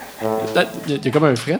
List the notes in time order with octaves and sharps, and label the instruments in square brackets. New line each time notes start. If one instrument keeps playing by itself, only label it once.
[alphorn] A2